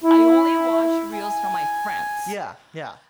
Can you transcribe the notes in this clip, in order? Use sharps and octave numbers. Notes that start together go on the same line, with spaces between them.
E4
G#5